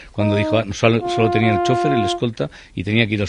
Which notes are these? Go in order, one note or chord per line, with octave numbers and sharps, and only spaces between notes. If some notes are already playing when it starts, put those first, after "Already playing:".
D#4
F4
F4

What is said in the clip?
cuando dijo ah, solo, solo tenía el chofer, el escolta y tenía que ir al